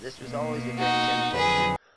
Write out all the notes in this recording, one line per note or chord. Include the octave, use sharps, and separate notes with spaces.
B2 A#3
D#4 F#4
F2 D3 F#3 G#4 B4